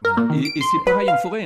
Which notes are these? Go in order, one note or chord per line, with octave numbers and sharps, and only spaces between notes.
A#4
A#2
D#3
D7
C6
B4
F5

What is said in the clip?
Voilà. Et, et c'est pareil en forêt.